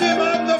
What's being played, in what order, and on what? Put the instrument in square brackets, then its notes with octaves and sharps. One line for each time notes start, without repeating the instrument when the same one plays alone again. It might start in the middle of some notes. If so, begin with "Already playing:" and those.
[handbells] A#3 G5
F5
G4
A#3 F5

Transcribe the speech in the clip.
him on the